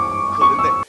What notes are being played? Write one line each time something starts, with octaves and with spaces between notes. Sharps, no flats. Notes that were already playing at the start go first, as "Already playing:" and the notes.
Already playing: C#6 D6
C#6
E6